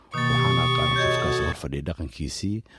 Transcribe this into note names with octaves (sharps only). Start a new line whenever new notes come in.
B2 D#3 A#3 G4 C#6 D#6 A6
F#4 A4 C#5 D#5 G6 G#6